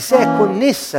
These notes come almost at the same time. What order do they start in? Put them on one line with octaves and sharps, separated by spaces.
A#3 C#4 E3